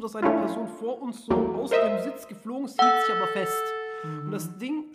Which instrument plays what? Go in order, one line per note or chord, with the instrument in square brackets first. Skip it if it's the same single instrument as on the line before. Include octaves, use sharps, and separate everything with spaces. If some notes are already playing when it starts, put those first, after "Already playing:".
[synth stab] A3 C#4 D4 E4 F4
E2 F#3 G3 A3 A#3
A#4 C5 D#5 E5
[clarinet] A4 [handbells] F#5 E6